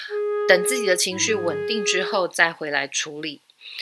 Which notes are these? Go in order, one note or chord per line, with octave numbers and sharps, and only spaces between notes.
G#4
G#2 F#3 E4
G#4
G#4